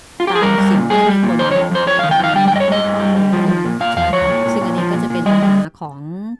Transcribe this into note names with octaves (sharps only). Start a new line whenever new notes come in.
F4
G4
G#4
G3 A#4
G3
A#2
G3 G#4
G3
A#2
F2 C5
C#5
F2
F2 C5
F2 C#5
F5
D#3
G5
F2 F5
G3 G5
G5
G2 D#5
C#5
G2 D#5
G2
G3
G3
F3
F3
A#2
A#2 F5
F3 F5
F3 C#5
A#2
A#2
A#2
F3
A#2
A#2
G3 D#5
G3